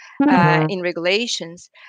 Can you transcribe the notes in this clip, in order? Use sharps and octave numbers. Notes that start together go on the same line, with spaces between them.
C#4
D4
C4
F#3
D#3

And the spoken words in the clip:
uh, in regulations,